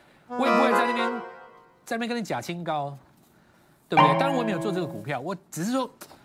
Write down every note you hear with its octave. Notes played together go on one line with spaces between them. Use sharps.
B3
A#3 F4 D#5 B5 D6 E6
F4 G#4 B4 C5
B5
F#4 A#4 C5
E3 C#5 G5 A#5 C6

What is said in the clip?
我也不会在那边在那边跟你假清高，对不对？当然我也没有做这个股票，我只是说